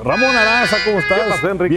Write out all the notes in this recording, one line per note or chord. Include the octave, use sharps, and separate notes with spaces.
B3 G#5
F4 G4 B4 F#5
G#4